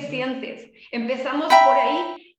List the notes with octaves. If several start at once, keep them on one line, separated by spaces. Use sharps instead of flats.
E5 G5 A#5 B5